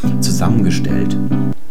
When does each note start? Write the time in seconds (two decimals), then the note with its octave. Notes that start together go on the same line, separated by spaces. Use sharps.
0.03 C3 G3 B3 D4
0.45 C3 G3 B3 D4
0.88 C3 G3 B3 D4
1.31 C3 G3 B3 D4